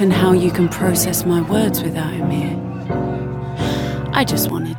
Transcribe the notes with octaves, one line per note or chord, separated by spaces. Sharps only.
A1 G#2 F3 A3
A1 G#2 F3 A3
F#2 D3 F3 B3
F#2 D3 F3 B3
C#2 C#3 F#3 B3 D4
C#2 C#3 F#3 B3 D4
A2 F#3 A3 D4